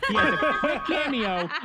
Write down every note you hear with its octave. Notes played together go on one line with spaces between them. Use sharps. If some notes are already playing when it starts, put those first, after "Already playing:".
C#6 D#6 G6 G#6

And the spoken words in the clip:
He has a quick cameo,